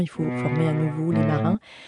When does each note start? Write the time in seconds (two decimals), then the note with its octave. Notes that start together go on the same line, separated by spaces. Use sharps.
0.19 B2
1.12 A2